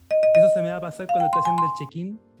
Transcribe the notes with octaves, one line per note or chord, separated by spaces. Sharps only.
D#5
D#5
D#5
F5
G5
C6
G#5
C6